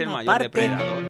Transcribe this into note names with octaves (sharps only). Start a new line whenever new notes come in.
C3 A4
F3 C#5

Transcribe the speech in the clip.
el mayor depredador